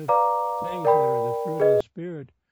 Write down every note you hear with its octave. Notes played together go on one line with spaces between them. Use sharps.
B4 D5 F5 A#5 D6
A#4 D5 G5 B5
G#4 B4 D#5